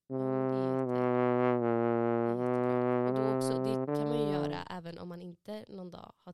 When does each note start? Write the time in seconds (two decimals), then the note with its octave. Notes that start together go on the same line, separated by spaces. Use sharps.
0.11 C3
0.86 B2
1.61 A#2
2.37 B2
3.12 C3
3.88 D3